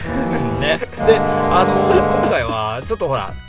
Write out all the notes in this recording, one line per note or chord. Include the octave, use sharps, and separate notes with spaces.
D#2 E3
G2 D3 G#3 A#3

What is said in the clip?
ううんね。であのー今回はちょっとほら